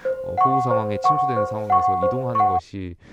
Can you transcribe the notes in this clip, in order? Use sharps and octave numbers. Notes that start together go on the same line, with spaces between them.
C5
F#5 C#6
C5
F#5 C#6
C5
F#5 C#6
C5
F#5 C#6